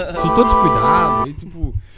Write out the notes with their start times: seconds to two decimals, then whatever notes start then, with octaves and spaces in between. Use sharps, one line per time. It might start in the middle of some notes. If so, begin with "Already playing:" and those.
0.16 A3 E4 G4 B4 B5
0.44 C6
0.50 B4 B5
0.83 B4 B5
1.00 B5
1.09 A5